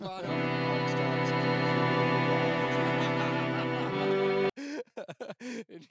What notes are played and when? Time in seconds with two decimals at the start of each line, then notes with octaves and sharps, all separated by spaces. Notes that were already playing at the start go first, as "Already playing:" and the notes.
0.24 C3 E3 B3 D4
3.90 D3 G3 B3